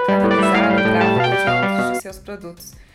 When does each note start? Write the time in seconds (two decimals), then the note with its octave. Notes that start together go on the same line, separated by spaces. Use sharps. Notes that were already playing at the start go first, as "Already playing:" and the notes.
Already playing: B4
0.08 G3
0.24 A2
0.31 D5
0.39 G3 E5
0.54 A2 F5
0.70 G3
0.78 G5
0.85 A2
1.00 G3 A5
1.16 B2 F5
1.24 G5
1.32 G3
1.47 B2 F5
1.63 G3
1.78 B2